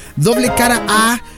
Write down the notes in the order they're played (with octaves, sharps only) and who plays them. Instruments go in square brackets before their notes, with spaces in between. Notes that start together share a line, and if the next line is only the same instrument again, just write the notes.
[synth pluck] G#4 D#5
[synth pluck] G#1 C3 [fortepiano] C5 F5 A#5
[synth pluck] D5
[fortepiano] G#3 [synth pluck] E4
[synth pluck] G3 D#4 B5